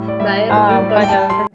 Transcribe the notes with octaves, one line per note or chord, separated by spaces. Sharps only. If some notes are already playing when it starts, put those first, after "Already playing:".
Already playing: A2 G3
D5
G3 E5
A2 C5
D5
G3
E5
G5
G3 A5
C6